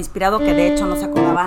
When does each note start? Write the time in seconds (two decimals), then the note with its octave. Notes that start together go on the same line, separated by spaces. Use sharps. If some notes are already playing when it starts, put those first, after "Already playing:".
0.38 D4
1.16 D3 F3 C4 E4 A#4